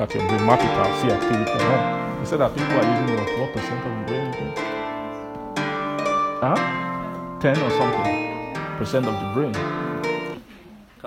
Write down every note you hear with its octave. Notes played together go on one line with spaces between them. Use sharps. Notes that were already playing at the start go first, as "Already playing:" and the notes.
Already playing: F2
A#4
A4
G4
A4
F4
D3 G3 A#3 G4
G4
F4
F4
D#5
D5
C3 F3 A#3 D4 C5
D3 G3 C4 D4
D#4
F4
A4
A#4
C5
A#4
A2 F3 C4
A4
A#4
A2 A3 D4 C5
D3 G3 D4
D#5
D5
C3 F3 C4
A#2 A3 D4 A#4
A4
G4
F4
D#4
F2 D#3 G3
G4
G2 D3 F3 A3
A#4